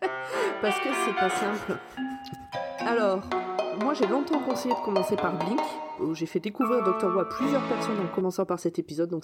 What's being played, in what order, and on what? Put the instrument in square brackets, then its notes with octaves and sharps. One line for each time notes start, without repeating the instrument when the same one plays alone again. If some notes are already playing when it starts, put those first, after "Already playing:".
[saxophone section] C3
A2 G3
F#4 G4
F#3 A#3 E4 F4 G4
F4 F#5
G2 A#2 C#3 E3 F3 G#3
[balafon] C4
C5 C#5 D#5 F5 G5 B5
B3 F4 F5 G5 G#5
[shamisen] F#3
D#5
G#3
F4
B3
D5
A#5
D#5
D3
D#4
D#4
[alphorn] A3 [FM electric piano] C#6 D6 E6
[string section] E3 A3 D#4 [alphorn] C#4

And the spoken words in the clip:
parce que c'est pas simple. Alors moi j'ai longtemps conseillé de commencer par Blink. Euh, J'ai fait découvrir Doctor Who à plusieurs personnes en commençant par cet épisode, donc